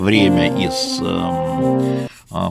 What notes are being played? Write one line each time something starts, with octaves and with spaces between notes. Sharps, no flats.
C3 F3 A#3 D4
C4
C4
C3 G3 A#3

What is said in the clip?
время из эм, а,